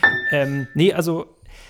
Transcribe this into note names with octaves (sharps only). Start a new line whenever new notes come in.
A6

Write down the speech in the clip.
ähm, nee, also